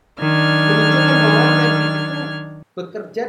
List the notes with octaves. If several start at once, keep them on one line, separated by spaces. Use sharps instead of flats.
D#3 F#3 D4 F6 G#6